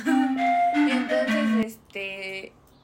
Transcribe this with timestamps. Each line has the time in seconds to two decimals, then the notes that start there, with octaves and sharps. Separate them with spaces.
0.06 C4
0.37 F5
0.74 D4
0.90 B3
1.08 D#5
1.27 A3